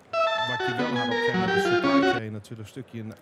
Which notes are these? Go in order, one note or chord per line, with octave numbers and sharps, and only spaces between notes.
E5
A5
A5
F#4
B3
G#5
A#4
F#3
G4
F4
C#4
F#4